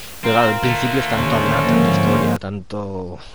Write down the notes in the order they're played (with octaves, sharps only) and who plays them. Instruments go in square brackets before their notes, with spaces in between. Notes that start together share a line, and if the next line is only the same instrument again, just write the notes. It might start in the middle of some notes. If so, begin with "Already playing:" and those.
[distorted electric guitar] C4 [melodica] F4 A#4
[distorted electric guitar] D3 A3
[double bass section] D#2 [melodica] C#4 C5
[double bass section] G#2 F3 A#3